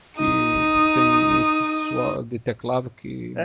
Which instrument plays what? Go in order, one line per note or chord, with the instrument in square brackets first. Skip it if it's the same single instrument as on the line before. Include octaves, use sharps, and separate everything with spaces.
[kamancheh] D#4 D#6